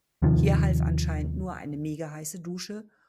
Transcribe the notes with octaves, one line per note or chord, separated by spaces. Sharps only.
D#2 C3 D#3 F3